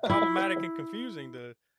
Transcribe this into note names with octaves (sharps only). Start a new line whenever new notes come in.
E4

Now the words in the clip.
problematic and confusing to